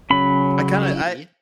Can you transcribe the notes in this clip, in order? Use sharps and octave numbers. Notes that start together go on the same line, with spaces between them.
C#3 F#3 C#4 B5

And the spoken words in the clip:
I kind of I.